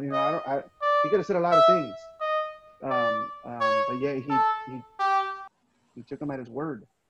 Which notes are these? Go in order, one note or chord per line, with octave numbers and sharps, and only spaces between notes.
D#5
D5
E5
D#5
D5
C#5
A4
G4